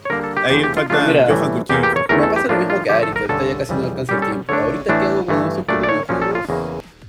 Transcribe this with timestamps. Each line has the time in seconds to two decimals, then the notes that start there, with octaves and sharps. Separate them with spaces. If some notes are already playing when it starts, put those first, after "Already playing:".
0.05 C#5
0.10 D3 G3 A#3 D4 A#4
0.24 A4
0.37 G4
0.50 E2 C#3 E3 A3 G4
0.63 G4
0.77 F4
0.90 C#3 F3 A3 D4 F4
1.30 A2 E3 G3
1.69 E2 E3 A#3 G4
1.83 G4
1.96 C#5
2.09 E2 E3 A3 C#4 A#4
2.23 A4
2.36 G4
2.49 A2 F3 A#3 D4 F4
2.70 F4
2.89 D3 F3 A3 G4
3.03 A4
3.16 A#4
3.29 G2 D3 A3 C#4 A4
3.69 F2 C#3 E3 G3
4.09 A#2 G3 C#4 G4
4.22 A4
4.49 D3 A3 D4 C#5
4.89 A2 E3 A3 D4
5.28 G2 E3 A3
5.68 A#2 A3 D4 D5
5.83 D5
5.89 C#5
6.09 A#2 F3 A#3 C#4
6.22 A4
6.35 F4
6.49 E2 C#3 E3 A#3 C#4